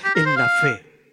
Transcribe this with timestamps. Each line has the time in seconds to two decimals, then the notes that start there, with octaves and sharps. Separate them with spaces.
0.04 G4
0.15 A#4
0.26 C5
0.36 F5